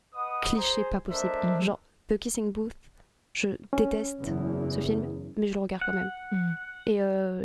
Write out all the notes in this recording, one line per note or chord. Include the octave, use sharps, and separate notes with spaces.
B4 D#5 F#5 D#6
G#4 C5 G#5 A#5
A3 D4 A#4 C5 D#5 E5
C#4
F#1 E2
F#5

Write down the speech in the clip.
cliché pas possible. Mhm. Genre The Kissing Booth, je déteste ce film, mais je le regarde quand même. Mhm. Et euh,